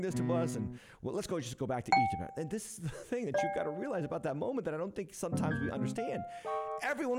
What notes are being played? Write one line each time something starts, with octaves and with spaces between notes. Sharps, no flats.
B2
G5
D5 G5
G#2 D3 F#3 C4
C#2 G2 A#3 G6 G#6
C3 G#3 C4
F5
A4 D#5 G5 C#6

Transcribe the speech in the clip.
this to us? And well, let's go just go back to Egypt." And this is the thing that you've got to realize about that moment that I don't think sometimes we understand. Everyone